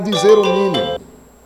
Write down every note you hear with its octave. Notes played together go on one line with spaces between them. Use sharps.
B4 D5 G5 D6
C6
G4 C5 G5 B5
A4 C5 F5